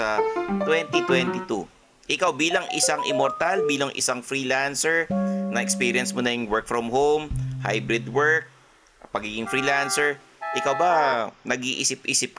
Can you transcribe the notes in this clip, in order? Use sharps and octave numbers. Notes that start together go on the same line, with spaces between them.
A4
F4
G3
D5
F4
F3
F#3
F5
F#5
C5
B5
D#5
D#6
F5
A4
G3 C#5 F5
C3
G4 F5
E5 G#5 A5
C4 A#4 D5